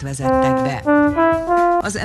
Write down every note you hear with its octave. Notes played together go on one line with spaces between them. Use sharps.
C4
D4
E4
F4